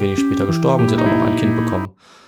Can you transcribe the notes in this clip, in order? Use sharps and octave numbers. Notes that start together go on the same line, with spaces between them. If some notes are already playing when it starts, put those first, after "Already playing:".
Already playing: G4
C#4
E3
A#2 G4
E4
D#4
A#2 E4
A#2